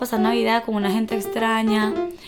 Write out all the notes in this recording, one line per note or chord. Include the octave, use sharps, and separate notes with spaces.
F#4
G4
F#4
G4
G4
A4
G#4
G4
E4
F4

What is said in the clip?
pasar Navidad con una gente extraña